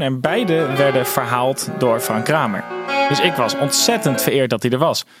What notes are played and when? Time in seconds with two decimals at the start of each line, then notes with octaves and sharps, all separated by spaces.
0.23 A2 F#3
0.59 E4
0.67 F4
0.76 G4
0.85 G#4
0.94 A#2 F#3
1.64 C3 D#3 F#3
1.82 G#4
2.00 F#4
2.35 A#2 F3
2.70 F#4
2.88 C#4
3.06 A#2 F#3
3.41 C#4
3.76 A2 E3
4.07 C#4
4.12 C4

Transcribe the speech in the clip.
En beide werden verhaald door Frank Kramer. Dus ik was ontzettend vereerd dat hij er was.